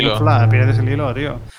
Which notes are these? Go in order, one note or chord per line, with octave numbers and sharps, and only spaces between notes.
A2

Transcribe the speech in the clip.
hilo. pierdes el hilo, tío.